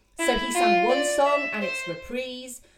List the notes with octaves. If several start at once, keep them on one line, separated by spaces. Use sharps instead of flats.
E4
F4
D5
E5
C5